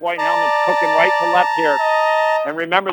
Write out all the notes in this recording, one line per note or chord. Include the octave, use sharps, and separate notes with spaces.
D5 A5 A#5
D#5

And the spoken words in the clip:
white helmets, cooking right to left here. And remember,